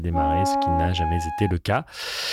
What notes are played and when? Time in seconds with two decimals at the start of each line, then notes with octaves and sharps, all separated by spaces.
0.14 C#4
0.98 G#5